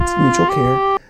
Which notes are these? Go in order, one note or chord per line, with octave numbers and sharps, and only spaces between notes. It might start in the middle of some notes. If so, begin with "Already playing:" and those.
Already playing: F4
G4